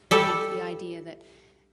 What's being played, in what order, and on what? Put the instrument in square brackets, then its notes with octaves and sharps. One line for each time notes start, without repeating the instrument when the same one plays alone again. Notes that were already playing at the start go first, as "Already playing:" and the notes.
[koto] G3 A4